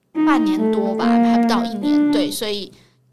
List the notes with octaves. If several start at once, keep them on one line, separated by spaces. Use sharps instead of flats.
D#4
A3
A#3
D4